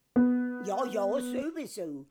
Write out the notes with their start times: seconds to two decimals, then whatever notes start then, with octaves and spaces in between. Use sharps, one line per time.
0.16 B3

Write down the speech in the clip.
ja, ja, sowieso.